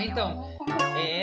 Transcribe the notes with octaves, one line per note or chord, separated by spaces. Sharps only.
E2
A2 D3 G4
D3 F4 C#5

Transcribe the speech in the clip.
no- Então, no, da É